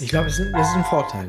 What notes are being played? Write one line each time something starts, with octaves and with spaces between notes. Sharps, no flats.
G1 G#6
F5 F#5 A5 B5 C6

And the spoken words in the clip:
Ich glaube, das ist ein- das ist ein Vorteil.